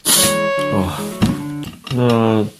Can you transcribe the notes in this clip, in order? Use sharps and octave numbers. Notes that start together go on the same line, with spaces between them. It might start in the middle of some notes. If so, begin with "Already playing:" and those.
E3 G#3 C#5
D3 F#3
E3 G#3
F#3 A3
D3 F#3
D3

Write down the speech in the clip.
哇，那